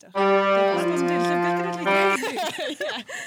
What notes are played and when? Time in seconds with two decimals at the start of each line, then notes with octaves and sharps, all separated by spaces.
0.16 G3
0.73 F3
1.86 G3